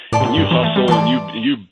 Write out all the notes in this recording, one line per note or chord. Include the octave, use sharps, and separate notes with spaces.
A2 D5 A5 C6
C3
A#2
G2
E3
A3
G3
E3 D5 A5 C6